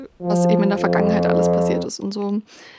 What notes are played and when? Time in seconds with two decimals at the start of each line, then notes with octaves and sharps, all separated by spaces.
0.21 F3
0.77 F2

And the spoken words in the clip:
was eben in der Vergangenheit alles passiert ist und so